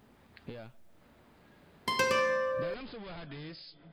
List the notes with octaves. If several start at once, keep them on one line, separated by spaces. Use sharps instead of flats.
C6
C5
D5